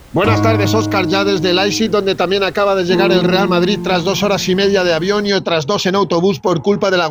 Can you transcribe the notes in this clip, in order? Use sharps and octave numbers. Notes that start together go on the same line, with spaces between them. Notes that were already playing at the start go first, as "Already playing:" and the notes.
G#2 D#4 E4 C#5
F3 A3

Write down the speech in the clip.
Buenas tardes, Oscar, ya desde Leipzig, donde también acaba de llegar el Real Madrid tras dos horas y media de avión y otras dos en autobús por culpa de la